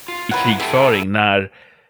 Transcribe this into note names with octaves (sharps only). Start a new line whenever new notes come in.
F4
E4 A#4 B4 C#5 F#5
G#4 A4 E5 G5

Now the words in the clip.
i krigföring när